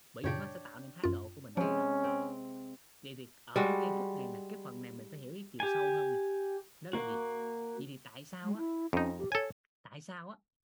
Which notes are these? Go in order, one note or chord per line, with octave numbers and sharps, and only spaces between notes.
F#2 A#2 C#3 D4 G4 C#5
F#2 F4
C3 F3 G#3 C#4
C4
G3 G#3 F#4
G4 G#5
A#3 F#4
G#3
E4
F2 C#4 D#4
G4
A4 C#5 G#5